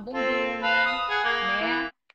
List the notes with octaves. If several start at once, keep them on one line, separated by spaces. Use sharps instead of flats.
C4 F4 A4
B4 F5 A5
D#6
G#4 F#5
A#3
E3